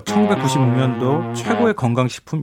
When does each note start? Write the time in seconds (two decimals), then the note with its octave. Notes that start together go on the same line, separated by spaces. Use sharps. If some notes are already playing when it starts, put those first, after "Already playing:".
0.08 G#2
0.36 C3
0.63 A#2
1.46 G#2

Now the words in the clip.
1996년도 최고의 건강식품